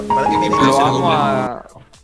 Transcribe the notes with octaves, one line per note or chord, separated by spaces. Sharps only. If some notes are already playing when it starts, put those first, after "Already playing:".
Already playing: C#2
G#3 A#5
D#3 G#5
A#5
G#3
C#6
C6
C#4
C3
G#3
G#3